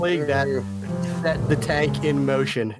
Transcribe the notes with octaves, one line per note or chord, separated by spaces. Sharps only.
G2
C3 E3 F3
G#1 C#2 G2 A#2 F#3 A3
E2 C#3 G#3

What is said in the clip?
league, that set the tank in motion.